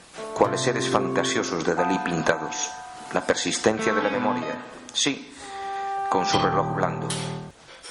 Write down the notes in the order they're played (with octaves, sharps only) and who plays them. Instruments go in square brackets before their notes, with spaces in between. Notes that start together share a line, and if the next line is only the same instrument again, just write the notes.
[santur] A3 D4
[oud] C3 [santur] F4
[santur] C#5
[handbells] F5 F#5 A5 B5 D#6 G6
[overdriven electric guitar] A3
C#4
B2
D#5
[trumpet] G4
[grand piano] D#1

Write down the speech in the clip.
cuales seres fantasiosos de Dalí pintados. La persistencia de la memoria. Sí, con su reloj blando.